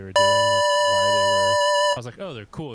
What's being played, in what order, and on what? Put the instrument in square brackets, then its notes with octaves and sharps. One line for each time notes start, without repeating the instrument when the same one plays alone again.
[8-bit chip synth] D5 B5